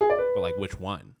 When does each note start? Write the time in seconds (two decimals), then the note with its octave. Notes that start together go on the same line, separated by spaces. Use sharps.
0.01 G#4
0.10 D5
0.19 B4